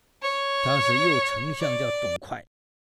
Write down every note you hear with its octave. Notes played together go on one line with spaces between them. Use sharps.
C#5
D5